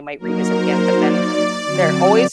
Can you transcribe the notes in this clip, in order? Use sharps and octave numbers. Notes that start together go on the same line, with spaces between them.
F#3 A#3 D#4 F#4 A#4
C5
D5
D3 F#3 C4 F#4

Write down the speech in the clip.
might revisit again. But then there always